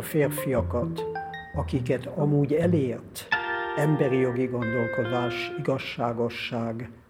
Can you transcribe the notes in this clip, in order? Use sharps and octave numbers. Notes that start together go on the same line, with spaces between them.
D3
C5
F2
E3
A4
G5
A#6
E2
B2
G3
G#2
F4 G4 A#4 F5 A5
C5
F4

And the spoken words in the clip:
férfiakat, akiket amúgy elért emberi jogi gondolkozás, igazságosság